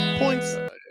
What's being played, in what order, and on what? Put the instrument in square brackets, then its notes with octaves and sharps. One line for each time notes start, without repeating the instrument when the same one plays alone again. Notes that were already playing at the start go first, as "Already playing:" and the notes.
Already playing: [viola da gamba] E3 G#3 [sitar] B3